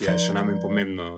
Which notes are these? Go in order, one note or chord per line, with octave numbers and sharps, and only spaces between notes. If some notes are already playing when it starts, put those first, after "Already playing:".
F3 D5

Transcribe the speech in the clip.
je še najmanj pomembno,